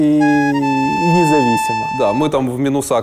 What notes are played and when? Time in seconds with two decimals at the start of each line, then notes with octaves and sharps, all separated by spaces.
0.20 G#5
0.53 A#5
0.61 A5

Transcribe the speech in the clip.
и независимо. Да, мы там в минуса